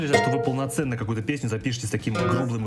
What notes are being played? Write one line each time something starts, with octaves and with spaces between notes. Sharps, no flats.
A#4 F5
B2 F3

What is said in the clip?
ли сказать, что вы полноценно какую-то песню запишете с таким грубым